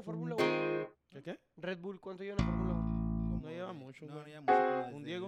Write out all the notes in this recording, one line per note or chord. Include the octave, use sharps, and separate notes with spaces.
E3
D#3 G#3 C4 F4
A1
C4 F#4 G#4 F#5